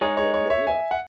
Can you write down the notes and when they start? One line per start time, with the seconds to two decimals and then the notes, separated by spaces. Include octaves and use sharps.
0.01 G#3 D#4 G#4 C#5
0.17 C#5
0.34 C#5
0.50 C#5 E5
0.67 E5 G#5
0.91 F#5